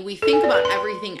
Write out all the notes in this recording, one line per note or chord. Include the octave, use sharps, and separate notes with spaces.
A4
G#5
D5
B4
C6